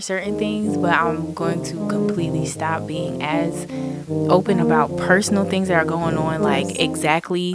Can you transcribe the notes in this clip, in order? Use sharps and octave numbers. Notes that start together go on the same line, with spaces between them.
D#2 D#3 G#3
G2 D3 F3
F2 D#3 A#3
D2 C3 D#3 G3
G2 D3 F3 G#3
F2 C3 D#3
G#2 D#3
F2 C3 F3 C4
D#2 D3 F3 D4
F2 D3 F3 C4
G2 D#3
D#2 D#3 A#3
F2 D3 F3
G2 F3
F2 D#3
D2 C3 F3
G2 F3 G#3
F2 D#3 C4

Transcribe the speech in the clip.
certain things, but I'm going to completely stop being as open about personal things that are going on, like That's exactly